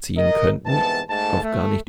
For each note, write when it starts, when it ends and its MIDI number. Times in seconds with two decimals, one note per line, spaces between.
0.17 0.50 70
0.17 0.50 75
0.66 1.02 36
0.66 1.02 44
0.66 1.02 52
0.66 1.02 59
0.66 1.02 81
1.10 1.42 44
1.10 1.42 57
1.10 1.42 81
1.43 1.79 57